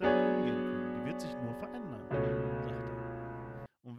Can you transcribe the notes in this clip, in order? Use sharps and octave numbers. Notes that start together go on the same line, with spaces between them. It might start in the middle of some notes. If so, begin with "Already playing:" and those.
F#3 B3 D4 G#4 C#5
C#2 B2 A3 C#4